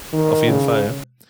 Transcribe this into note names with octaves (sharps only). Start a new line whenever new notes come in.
D#3
C#3